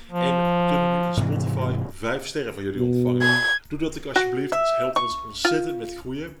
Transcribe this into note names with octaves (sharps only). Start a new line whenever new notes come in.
F3
G#2 C3 E3
B2
G#6
F#4
E5
C#6
F4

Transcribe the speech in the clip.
En we kunnen nu een Spotify 5 sterren van jullie ontvangen. Doe dat ook alsjeblieft. Het helpt ons ontzettend met groeien.